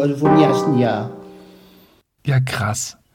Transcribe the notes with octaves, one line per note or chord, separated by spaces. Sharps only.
F#3 D#4 G4 B4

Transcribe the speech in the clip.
Also, von mir hast du ein Ja. Ja, krass.